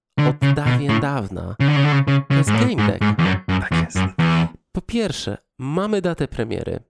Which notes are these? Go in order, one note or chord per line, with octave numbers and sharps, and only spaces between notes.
D3
C#3
B2
A2
C#3
D3
C#3
D3
C#3
C#3
C#3
G#2
A2
G#2
G#2
E2
F#2
F#2
E2
F#2
E2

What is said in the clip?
od dawien dawna, to jest Game Deck. Tak jest. Po pierwsze, mamy datę premiery.